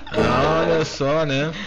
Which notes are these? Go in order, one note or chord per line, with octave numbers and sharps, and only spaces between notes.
E2 A3 D#4